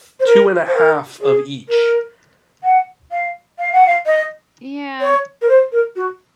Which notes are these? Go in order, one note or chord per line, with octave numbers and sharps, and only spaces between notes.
C5
A#4
C5
A#4
G#4
A#4
F#5
F5
F5
F#5
F5
D#5
C#5
A#4
C5
A#4
F#4